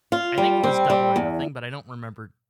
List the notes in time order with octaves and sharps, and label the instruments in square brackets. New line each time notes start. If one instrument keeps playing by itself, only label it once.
[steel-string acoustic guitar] F4
G3
C4
G3
E2